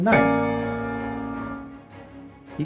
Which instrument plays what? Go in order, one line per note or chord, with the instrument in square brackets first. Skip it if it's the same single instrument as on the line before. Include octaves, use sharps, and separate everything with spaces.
[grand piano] A1 A#3 D5 G#5 C#7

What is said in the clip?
nine. You